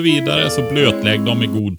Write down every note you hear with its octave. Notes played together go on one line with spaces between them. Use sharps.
E4
E2 A4 D5 F5
G#3 C4 E4 C#5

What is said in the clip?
vidare så blötlägg dem i god